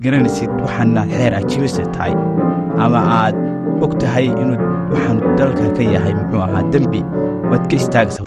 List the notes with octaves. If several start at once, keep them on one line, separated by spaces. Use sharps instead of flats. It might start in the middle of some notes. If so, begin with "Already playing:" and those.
D2 D3 G3 A#3
A#2 G3 B3
G2 E3 A3
A#2 F#3 B3 D4
D2 C#3 F#3 B3
D2 C3 F3
A2 E3 G3 A#3
D3 F3 G#3 C4
C#3 E3 A3
C3 F3 G#3 C#4
C3 F3 A3 D4
C#3 E3 G3 A#3 D4
A2 F3 A#3
A#2 F#3 A3
D2 C#3 F3
F2 D3 F3 A#3
F2 D3 F#3 B3
D3 F#3 A3 D4
E2 B2 F#3 A3
F#2 C#3 F3
C#3 E3 G#3 B3 E4
D2 C#3 F3
A2 F#3 A3 D4
C3 F3 G#3
C2 B2 G#3 C#4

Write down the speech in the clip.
garanaysid waxaana xeer aad jibisa tahay ama aad og tahay inuu waxaanu dalka ka yahay muxuu ahaa dembi. Waad ka istaagaysaa